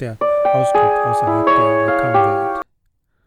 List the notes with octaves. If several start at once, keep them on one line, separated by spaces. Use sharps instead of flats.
D5
G5
G#4
E4
C#5
F5
G4